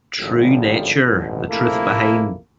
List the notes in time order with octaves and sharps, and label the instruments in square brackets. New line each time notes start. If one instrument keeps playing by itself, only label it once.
[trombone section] G#1 A2 D3 F3 G3 G4
A1 E2 G#2 B2
A#1 C3 A3 A#3 E4 A4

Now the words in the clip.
true nature, the truth behind,